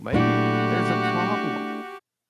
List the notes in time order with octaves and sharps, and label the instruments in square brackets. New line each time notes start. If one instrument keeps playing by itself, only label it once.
[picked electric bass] A#2 F#3 [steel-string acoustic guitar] A3 D4 E4 [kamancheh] F#4 G4